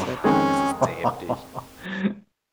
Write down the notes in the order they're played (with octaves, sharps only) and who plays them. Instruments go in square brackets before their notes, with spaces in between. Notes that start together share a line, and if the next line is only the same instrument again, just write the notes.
[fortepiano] F2 D#3 G#3 D#4 G#4 [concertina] C#4